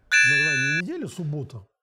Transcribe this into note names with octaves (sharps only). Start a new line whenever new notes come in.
F#6 G#6 A6 D7 E7